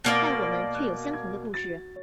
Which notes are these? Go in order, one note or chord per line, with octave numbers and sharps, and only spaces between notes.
B2 A#3 D5